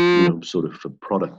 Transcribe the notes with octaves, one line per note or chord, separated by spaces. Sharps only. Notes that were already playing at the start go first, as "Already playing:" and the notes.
Already playing: F3